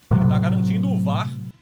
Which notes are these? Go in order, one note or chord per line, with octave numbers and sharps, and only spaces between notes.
A2 C3 F#3